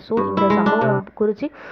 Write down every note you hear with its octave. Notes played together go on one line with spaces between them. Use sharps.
G2
E4
G#3
D4
C3